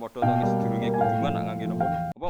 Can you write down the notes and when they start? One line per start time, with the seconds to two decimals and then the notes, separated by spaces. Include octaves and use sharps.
0.22 B2 F5 G5
0.42 G3 A#3
0.62 B2
0.82 G3 A#3
0.94 G#5
1.01 A2 F5 G5
1.21 F3 A3
1.40 A2
1.61 F3 A3
1.80 E2 F5 G5